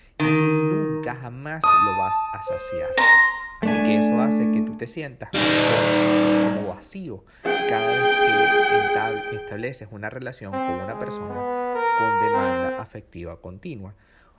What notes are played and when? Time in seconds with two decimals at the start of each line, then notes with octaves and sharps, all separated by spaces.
0.20 D#3
1.64 A5 D#6
2.47 C5
2.97 A#5 C6
3.63 A3 D4 G#5
5.34 G3 D#4
7.45 G#4 G5
10.52 C4
10.89 G#3
11.29 B3
11.75 A#4
12.34 C4